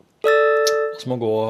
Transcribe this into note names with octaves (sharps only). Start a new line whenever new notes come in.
A4 D5 E6 A6